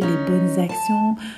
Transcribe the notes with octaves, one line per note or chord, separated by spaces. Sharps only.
C#4 D#4
A5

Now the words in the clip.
les bonnes actions